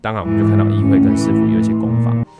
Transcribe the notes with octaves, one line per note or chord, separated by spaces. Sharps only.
G#2 E3
D2 C#4
A2 E3
A#2